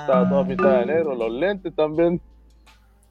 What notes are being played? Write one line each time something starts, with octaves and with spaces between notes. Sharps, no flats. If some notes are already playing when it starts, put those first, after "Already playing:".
F#3
G#3 F#4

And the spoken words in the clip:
estaba toda pintada de negro, los lentes también,